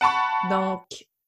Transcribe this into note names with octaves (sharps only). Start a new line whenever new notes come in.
F#5 A5 B5 C#6